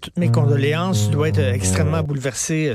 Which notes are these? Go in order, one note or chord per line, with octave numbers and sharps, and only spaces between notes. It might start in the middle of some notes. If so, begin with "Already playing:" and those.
A#2
G#2
G2
F#2